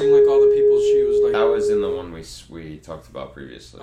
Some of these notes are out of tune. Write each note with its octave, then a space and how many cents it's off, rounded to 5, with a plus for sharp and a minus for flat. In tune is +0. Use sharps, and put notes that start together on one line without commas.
G#4 -5